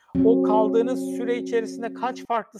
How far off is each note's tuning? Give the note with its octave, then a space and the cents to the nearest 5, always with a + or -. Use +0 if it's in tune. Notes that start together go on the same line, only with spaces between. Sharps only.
F#3 +0 C4 +40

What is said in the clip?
o kaldığınız süre içerisinde kaç farklı